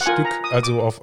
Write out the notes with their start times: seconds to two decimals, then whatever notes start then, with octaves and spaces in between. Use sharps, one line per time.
0.01 F#5
0.06 F4 A#4 G#5
0.25 A#5
0.44 D#6
0.63 D6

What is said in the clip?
Stück, also auf,